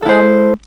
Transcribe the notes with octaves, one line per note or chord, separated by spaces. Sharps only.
E4 A4 C5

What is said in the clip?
ähm,